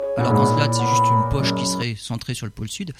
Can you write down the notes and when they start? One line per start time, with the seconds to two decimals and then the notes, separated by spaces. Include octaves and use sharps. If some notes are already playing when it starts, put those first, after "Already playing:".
Already playing: C#4 G#4 C#5
0.18 A#2 B3
0.30 G#2
0.42 A#2
0.49 E4 A#4
0.79 B3
1.09 E4 A#4
1.39 F#2 G#3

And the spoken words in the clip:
alors qu'Encelade c'est juste une poche qui serait centrée sur le pôle sud.